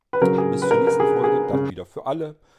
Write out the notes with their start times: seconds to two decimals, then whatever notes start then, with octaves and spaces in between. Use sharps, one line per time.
0.13 B4
0.21 C#3 F#3 A#4
0.38 G#4
0.62 B4
0.71 A#4
0.87 A#4
1.00 G#4
1.24 G#4
1.53 C#3